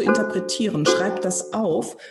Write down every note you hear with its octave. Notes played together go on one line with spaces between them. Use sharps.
D4 F#4 A4 C5
D4 F#4 A4 C5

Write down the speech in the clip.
interpretieren, schreib das auf